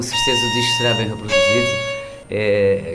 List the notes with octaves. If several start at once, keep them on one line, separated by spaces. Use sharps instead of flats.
A#5
C#5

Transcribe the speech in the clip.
certeza o disco será bem reproduzido. É,